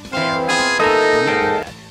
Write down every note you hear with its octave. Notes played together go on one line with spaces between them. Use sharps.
E3 C4 C5 F5
B3 F4 G#4 G#5
A#3 D#4 A4 D#5 E5 G#5 A#5
G#2 A4 F5 G5